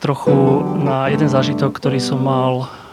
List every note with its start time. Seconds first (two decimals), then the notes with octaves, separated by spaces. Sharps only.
0.26 E2 D3 F#3 A3 B4
0.47 A4
0.66 G4
0.81 G4
0.86 A4
1.06 G2 D3 A3
1.83 B2 G3 B3